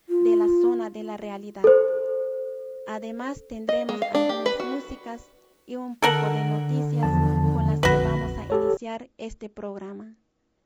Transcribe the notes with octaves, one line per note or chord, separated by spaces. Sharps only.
F4
A4 C5
D#5
G#3
F5
D4
G4
B4
F#4
D3 A4 A#4 F#5
E2 F3 A5
A#1 F2 F#4 B4
G4 A4 C#5